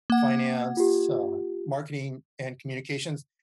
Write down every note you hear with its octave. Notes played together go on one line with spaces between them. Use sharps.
A#3 F#5
F4 G4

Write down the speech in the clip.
finance, uh, marketing, and communications,